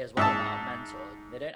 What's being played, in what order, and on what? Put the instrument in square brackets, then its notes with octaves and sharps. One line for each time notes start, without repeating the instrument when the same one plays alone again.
[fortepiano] G#2 E5 A5